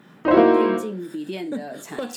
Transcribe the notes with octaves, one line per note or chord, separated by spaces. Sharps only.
A#3 D#4 E4 F#4 C5